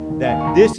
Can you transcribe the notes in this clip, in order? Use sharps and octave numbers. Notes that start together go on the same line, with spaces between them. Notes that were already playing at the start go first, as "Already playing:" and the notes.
Already playing: D#2 D#3
D#3
F5
D#2 G#5
C#6
D#2 A#5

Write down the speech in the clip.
That this